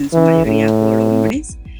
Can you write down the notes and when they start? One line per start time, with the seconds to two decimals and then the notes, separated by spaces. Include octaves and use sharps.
0.13 E3
0.45 A2